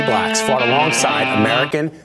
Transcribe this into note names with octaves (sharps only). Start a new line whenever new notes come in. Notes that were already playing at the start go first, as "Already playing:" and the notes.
Already playing: A3
A#3
C3
C3
A#2
C3
D3
C3
D3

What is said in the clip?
blacks fought alongside American